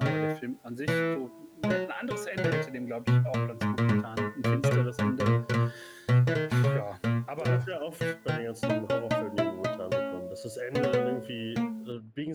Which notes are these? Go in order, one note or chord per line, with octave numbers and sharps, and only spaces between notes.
C#3
D#3
E3
G#3
F#3
G#3
F#3
E3
D#3
B2
A#2
G#2
A#2
G#2
G#2
A#2
C#3
B2
G#2
G#2
A#2
B2
A#2
B2
E3
D#3
B2
C#3
A#2
B2
E3
D#3
C#4
D#4
C#4
D#4
E4
D#4
C#4
B3
C#4
B3
A#3